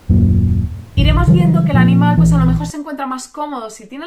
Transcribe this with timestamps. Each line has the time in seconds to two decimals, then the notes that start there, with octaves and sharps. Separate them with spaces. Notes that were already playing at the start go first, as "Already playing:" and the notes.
0.09 D#1 F#2 A#2
0.97 F1 A#1 D#3
1.27 C#3 E3 F#3 G3
1.74 A#2 F3
2.17 A#1 E3